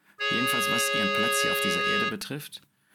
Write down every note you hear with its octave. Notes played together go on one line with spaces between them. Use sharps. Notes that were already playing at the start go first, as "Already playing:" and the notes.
G#4 C#5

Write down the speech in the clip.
jedenfalls was ihren Platz hier auf dieser Erde betrifft.